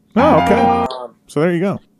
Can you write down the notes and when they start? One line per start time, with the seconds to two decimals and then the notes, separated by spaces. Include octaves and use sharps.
0.18 F2 G#5
0.38 F5
0.47 A#3
0.57 G5